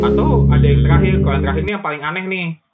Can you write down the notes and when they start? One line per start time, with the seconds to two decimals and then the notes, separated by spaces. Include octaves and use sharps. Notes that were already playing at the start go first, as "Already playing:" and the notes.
Already playing: C#2 C#3 F3 G#3
0.89 D#2 D3 G3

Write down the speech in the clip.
Atau ada yang terakhir kalau yang terakhir ini yang paling aneh nih.